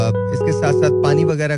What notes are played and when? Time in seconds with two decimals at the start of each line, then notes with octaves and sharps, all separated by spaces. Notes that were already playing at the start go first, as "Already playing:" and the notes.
Already playing: G#2 F#3 B4
0.15 B4
0.33 B4
0.41 G#4
0.66 F#4
1.06 G#4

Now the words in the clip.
इसके साथ साथ पानी वगैरह